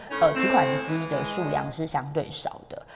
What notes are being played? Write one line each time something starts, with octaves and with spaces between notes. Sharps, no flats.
A2 C#4
A2 C4
G#3
E3
G#3
A2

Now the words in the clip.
呃提款机的数量是相对少的。